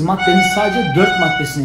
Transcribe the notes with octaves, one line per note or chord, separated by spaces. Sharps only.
F#5
G5
F#5